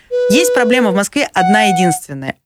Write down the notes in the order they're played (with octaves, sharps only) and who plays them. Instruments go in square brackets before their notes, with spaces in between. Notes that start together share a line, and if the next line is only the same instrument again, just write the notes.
[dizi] B4
F#5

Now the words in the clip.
Есть проблема в Москве одна единственная.